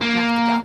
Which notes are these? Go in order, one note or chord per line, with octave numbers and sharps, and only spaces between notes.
A#3